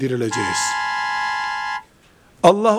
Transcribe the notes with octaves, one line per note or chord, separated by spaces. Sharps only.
G#5 A5 B5 C6 F6